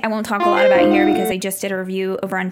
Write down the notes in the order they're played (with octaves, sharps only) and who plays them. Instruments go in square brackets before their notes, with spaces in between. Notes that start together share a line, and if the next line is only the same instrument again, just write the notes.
[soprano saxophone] F4
C5
[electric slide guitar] D#4 F4
[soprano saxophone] F#5
[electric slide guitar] A3